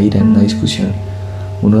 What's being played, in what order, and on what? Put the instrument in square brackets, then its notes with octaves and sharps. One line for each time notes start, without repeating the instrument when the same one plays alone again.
[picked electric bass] A3